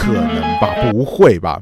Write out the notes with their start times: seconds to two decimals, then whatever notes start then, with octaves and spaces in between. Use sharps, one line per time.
0.03 G#3
0.15 A#3
0.27 A3
0.43 G#5
0.62 D#5
0.76 A3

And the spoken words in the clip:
可能吧？不会吧？